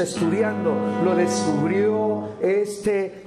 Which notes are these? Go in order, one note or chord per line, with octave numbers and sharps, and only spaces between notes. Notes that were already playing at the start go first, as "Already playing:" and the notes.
G#2 B3